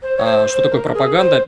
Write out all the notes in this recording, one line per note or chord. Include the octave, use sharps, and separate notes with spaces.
C5
C#5
C5
C5
A#4
G#4
C5